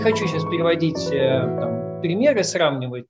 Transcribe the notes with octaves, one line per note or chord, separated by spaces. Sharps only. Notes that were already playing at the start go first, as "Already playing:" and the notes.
Already playing: G#2 E3 C#6
B5
G#2 E3 C#6
C#6
C#6
F#2 E3
F#2 E3 D5
B4
A4
A2 E3 E4
F#4
C#5